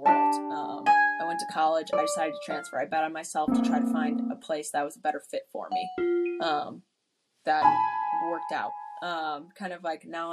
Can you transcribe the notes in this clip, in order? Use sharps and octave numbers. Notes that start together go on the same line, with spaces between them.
D4 G4 A5
G#5
D5
F5
A#3 C4
F#5
F4
D#7
G#5 A5 B5